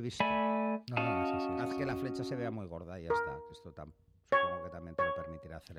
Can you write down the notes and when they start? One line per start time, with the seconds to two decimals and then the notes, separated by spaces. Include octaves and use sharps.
0.20 A3 D5 E5 G#5 B5
0.97 C#4 F#4 D#5 F5 A5
3.10 A#4
4.32 C#5
4.99 C#5